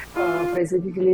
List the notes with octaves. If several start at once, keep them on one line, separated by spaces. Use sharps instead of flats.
F4